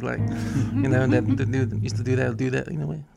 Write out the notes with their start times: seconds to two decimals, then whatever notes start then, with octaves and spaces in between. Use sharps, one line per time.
0.18 A1 G#2 A#3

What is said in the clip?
Like, you know, that, that used to do that, do that anyway.